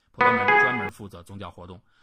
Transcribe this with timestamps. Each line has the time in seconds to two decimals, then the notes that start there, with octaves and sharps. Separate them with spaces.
0.21 B3
0.48 G#4